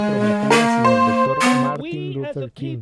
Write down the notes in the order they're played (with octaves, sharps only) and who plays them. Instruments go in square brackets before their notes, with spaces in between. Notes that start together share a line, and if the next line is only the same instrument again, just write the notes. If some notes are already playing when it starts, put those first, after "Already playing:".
Already playing: [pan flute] G#3 [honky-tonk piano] G#4
[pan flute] A#3 [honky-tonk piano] A#4
[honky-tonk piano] C5
[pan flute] B3